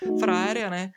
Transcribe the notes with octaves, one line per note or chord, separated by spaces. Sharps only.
A3 D#4 F#4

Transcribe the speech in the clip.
frajerja,